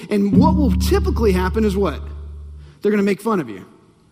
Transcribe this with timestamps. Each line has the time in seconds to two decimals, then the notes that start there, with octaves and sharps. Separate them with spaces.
0.33 D2 G#2 F#3 C4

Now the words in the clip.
And what will typically happen is what? They're going to make fun of you.